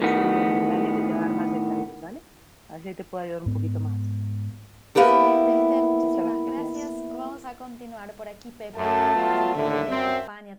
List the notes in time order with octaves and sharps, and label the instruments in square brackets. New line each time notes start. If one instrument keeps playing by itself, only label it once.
[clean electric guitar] A2 D#3 B3
[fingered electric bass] G#2 B3
[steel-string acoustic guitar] A#3 B3 E4 G4 A4
[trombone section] F#2 [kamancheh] A3 A5
[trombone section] F#3 B3 F4
[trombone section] D#2 A2 D3 [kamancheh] E5
[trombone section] F#2 C4